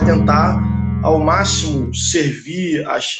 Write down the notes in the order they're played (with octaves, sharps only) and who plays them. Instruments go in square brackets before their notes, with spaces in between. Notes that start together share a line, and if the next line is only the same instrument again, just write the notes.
[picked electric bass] E2 B2 F#3 [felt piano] G#2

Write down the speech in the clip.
tentar ao máximo servir as,